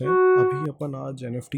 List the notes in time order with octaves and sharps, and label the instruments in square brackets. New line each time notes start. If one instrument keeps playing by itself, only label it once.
[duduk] F#4